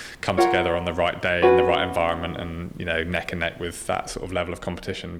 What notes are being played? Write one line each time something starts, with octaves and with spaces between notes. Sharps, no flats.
F4 A#4 C#5 F#5
C#4 F#4 B4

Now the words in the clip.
come together on the right day in the right environment and you know neck and neck with that sort of level of competition.